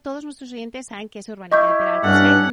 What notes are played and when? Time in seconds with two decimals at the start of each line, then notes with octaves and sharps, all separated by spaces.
1.52 E4 G4 D#5 C#6 G6
2.04 G2 C#4 A4 F#5